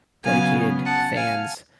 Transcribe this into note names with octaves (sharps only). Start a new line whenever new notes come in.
C#3 F#3 B3 F5 G#5
F#5 A5
F5 G#5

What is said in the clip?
dedicated fans